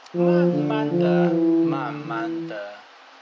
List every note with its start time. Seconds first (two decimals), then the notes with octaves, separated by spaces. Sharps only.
0.15 F3
0.53 D3
0.91 F3
1.28 E3
1.66 D3
2.04 E3